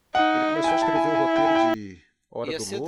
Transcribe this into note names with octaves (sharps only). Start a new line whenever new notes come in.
D#4 F#5
E4
G#5
G5
A5
G#5
G#5
G5
G#5
G5